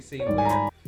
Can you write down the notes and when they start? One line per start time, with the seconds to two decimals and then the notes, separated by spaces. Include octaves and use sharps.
0.20 C#5
0.27 G#2 D#3 G3 D5
0.38 G#5
0.45 A#5
0.51 B5